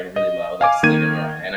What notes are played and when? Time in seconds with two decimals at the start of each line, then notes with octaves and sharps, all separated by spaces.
0.16 D#5
0.61 F5 G#5 D6
0.83 D#3 A#3 G#6 D#7